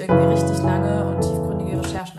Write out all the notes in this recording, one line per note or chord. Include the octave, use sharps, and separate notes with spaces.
F#2 C#3 E3 B4
F#2 C#3 E3
E2 C#3 E3 A4
E2 C#3 E3